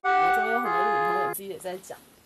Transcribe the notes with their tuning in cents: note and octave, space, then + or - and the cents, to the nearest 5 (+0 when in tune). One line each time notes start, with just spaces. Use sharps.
G4 +0 F#5 +0
F4 +0 G#4 +5